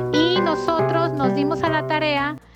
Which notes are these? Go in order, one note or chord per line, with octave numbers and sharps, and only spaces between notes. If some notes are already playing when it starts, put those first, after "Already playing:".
Already playing: B2
B4
G3 C5
C3 G#4
G3
C3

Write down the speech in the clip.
y nosotros nos dimos a la tarea